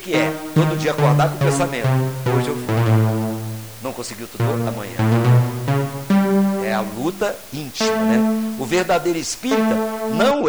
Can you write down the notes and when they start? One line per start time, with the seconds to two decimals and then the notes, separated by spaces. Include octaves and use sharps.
0.14 D#3
0.56 D#3
0.98 D3
1.41 C#3
1.84 C3
2.26 B2
2.69 A2
2.77 A#2
2.86 A2
4.40 A#2
4.99 A2
5.12 A#2
5.24 B2
5.68 C#3
6.10 G3
7.80 A3
9.51 A3